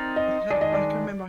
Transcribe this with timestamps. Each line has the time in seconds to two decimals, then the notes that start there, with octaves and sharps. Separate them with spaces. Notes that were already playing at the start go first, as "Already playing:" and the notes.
Already playing: C4 D#4 A#4 D5
0.16 D#5
0.51 D#3 G#3 D4 G#4 D5
0.61 D#5
0.73 D5